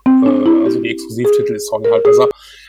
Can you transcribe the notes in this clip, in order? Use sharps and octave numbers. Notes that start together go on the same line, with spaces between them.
C4
D4
E4
G4
G#4
A#4
G#4